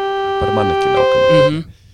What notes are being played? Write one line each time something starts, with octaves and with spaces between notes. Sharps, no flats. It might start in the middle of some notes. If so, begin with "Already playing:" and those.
Already playing: G4
C5